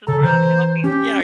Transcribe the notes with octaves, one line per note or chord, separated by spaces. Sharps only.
C#3 A4 A#5
E3 C5 A#5
C#4 G4